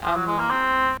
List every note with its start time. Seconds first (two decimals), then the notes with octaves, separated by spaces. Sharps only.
0.03 F3
0.15 F#3
0.26 G#3
0.39 A#3
0.50 C4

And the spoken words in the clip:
Ähm,